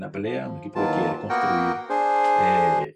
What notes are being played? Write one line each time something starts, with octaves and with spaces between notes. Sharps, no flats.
F3
D#2 D#3 E3 F#3 F4 A5
A#3 B3 F#4 A#4 G5
D4 G#4 C5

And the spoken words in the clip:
la pelea, un equipo que quiere construir eh,